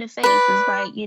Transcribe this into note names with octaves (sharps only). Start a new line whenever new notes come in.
B4 D5